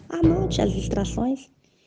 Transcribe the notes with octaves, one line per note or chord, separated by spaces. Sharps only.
A#1 A2 C#3 E3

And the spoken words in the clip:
Anote as distrações,